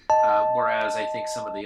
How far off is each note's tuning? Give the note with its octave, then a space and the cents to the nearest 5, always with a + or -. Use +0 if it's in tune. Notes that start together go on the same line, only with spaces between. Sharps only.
D#5 +0 A5 +0